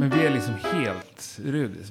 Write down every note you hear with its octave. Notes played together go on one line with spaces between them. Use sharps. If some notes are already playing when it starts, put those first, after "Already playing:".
D4 F#4
E4 G#4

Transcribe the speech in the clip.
Men vi är liksom helt rudis.